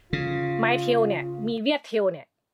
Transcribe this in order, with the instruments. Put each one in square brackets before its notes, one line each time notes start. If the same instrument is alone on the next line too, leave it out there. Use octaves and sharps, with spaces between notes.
[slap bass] C#3 [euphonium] F4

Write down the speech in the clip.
ไมเทลเนี่ย มีเวียดเทลเนี่ย